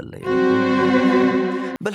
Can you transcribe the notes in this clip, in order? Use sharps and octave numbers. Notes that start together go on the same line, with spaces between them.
F#3 G3 C4 F#4 C5